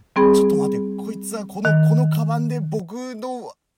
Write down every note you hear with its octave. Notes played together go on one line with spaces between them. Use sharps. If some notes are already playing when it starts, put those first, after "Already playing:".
G3 C4 G#4 B5
D#3